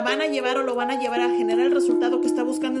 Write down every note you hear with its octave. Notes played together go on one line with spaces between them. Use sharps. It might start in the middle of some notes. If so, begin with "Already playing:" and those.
Already playing: D#5
G#4
B4
G#5
F4
F4
D#4
D#4
D#4